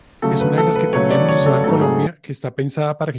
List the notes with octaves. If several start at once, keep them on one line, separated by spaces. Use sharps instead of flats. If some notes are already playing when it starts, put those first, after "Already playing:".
C#3 F#3 A3 A4
B4
A4
B4
C#3 F#3 A3 C#5
D5
C#5
A4
G#2 F#3 A3 A4
G#4